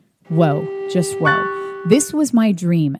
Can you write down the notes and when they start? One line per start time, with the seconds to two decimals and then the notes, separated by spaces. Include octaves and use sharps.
0.30 G4
1.25 C#6 F#6 A6